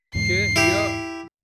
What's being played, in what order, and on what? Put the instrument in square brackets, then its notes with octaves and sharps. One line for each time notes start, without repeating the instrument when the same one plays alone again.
[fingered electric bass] E2 G#2 B2 [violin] C7
[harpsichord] E4 G4